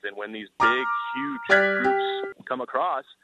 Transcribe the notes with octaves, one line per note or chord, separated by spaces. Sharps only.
A#5 D6 F6
G3 D5 F6 F#6 G#6 B6
G4